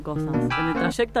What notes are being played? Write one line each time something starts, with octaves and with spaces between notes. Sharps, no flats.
D#3
B2 A#3 D4
G5 G#5 B5 D6 E6 F6
A#3 C#4 C5 C#5 F#5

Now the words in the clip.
cosas? En el trayecto